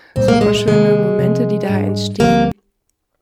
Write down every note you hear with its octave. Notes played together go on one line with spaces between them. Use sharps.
C2 A#2 G3 C4
A#3
G#3
G#3
C3 D#3 G#3 A#3
C3 F3 C4
G#2 G3 D4
D2 D3 F3 A#3 C4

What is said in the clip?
super schöne Momente, die da entstehen